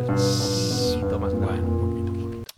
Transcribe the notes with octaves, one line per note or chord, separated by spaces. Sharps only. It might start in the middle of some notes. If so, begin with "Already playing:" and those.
Already playing: B2 B3
G2
G2 A#2
B3
E2
G2
F2 A#2
A#2
F#2